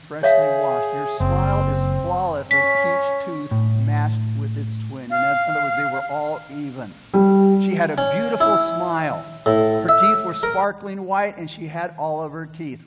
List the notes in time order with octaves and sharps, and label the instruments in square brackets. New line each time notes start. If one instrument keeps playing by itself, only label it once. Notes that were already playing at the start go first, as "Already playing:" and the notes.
[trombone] G#4 [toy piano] C#5 E5 F5
[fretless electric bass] F#1 [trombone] C4
[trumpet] C#4 [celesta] B6
[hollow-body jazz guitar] A2
[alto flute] F5
[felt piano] G3
[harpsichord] C#4
E4
A2
E5
A#4